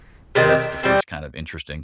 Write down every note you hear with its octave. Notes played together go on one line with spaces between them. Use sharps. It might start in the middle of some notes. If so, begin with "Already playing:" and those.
C3 D#3 G3 C4
G3 C4